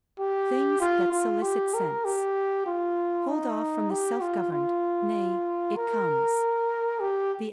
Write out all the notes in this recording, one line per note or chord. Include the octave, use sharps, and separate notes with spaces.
G4
F4
F4
G4
A#4
G4
F4
D#4
G4
F4
F4
A#4
G4